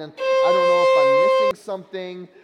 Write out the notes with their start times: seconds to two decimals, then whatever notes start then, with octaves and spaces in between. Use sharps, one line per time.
0.20 C5